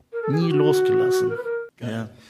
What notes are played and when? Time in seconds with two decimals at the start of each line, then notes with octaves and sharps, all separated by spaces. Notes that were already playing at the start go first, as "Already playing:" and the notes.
0.13 A#4
0.23 A4
0.32 G#4
0.41 G4
0.50 F#4
1.29 A#4
1.37 B4
1.44 A#4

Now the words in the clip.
nie losgelassen. Ja.